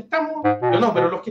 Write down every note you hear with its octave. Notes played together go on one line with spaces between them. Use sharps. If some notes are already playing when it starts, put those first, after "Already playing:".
G#2
B2
A#2
B2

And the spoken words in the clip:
estamos, yo no, pero los que